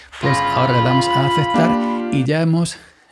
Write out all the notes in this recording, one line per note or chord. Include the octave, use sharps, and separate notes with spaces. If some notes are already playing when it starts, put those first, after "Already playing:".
G1 C#3 F4 B5 A#6
A#3 D4 G4